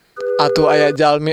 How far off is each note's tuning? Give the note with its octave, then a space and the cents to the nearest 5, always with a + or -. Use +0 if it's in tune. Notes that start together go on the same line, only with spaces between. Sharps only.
G#4 -45 B4 +0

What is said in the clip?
Atau aya jalmi